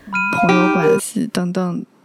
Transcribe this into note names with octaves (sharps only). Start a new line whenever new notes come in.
B5 F6 D#7
F5
D#4 G4
A#4